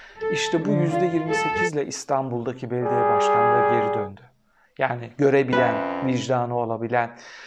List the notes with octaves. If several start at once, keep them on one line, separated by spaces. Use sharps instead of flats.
A4
D3
F4
A4
G3 G#4
F2 C#4 B4 E5